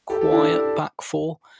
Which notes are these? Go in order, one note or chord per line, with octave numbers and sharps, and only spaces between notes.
G4 A4
G4 A4
D4 E4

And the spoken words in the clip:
quiet back four,